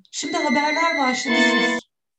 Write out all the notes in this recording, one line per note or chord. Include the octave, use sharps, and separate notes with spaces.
B6 C7
A#3 B3 E4 C6 A6 C#7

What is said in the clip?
Şimdi haberler başladı sus.